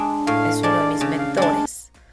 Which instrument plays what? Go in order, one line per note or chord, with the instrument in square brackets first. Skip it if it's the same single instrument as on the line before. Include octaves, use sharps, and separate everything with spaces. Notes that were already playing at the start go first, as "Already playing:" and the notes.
Already playing: [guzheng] G#3 D4
[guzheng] A2 [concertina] F5
[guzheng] G#3 D4 [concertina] D5
[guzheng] C#3
[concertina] F5
[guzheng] G#3 D4 [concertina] D5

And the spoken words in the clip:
es uno de mis mentores.